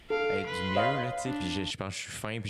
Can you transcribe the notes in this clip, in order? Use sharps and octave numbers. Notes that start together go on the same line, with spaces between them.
A4 F5 D7
B4 C6
C#5 D#5 F5
D4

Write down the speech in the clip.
être du mieux, là, tu sais, puis je, je pense que je suis fin puis